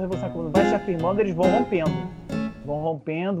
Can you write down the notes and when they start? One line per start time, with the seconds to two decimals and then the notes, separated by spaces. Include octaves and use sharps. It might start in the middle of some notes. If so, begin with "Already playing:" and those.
0.12 B2
0.55 G#3 C4 F4 G#4
0.99 B2
1.43 G#3 C4 F4 G#4
1.86 F#3
2.29 A3 C#4